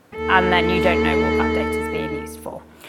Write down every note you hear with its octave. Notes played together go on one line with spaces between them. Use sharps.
D#2 A4